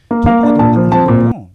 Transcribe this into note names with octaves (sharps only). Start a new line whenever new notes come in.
A#3
A#3 F5
D4
A#2 A5
F3
C4 A5
A#2